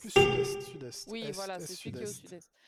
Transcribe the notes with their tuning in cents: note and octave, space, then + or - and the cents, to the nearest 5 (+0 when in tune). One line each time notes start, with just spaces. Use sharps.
G4 +25